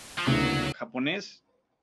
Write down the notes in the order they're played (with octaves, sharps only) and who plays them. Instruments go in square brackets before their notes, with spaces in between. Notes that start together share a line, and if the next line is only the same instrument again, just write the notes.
[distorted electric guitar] F3
[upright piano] D2 C#3 E3 A3 [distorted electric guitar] F#3